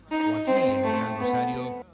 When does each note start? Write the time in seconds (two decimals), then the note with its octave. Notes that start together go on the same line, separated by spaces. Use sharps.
0.11 D#4
0.47 C4
0.84 A3
1.21 B3